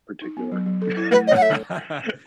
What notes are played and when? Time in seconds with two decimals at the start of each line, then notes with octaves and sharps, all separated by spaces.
0.22 D#4
0.37 B3
0.52 F#3
0.66 F#3
0.82 A4
0.97 E4
1.12 A3 B4
1.27 C#5 D#5
1.37 F#5
1.42 A4 E5